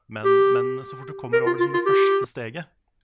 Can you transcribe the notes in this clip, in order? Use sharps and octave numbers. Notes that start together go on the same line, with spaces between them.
G4
A#4
F4
F4
F4
G4